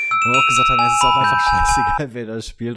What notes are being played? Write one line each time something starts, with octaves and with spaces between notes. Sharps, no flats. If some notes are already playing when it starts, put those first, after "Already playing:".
Already playing: D7
E6
E7
E6 D#7 F7
E6
G#5
B5
G6
G#5
G#5